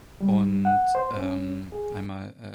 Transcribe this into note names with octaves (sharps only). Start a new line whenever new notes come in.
G3
F#5
C5
C#4
G#4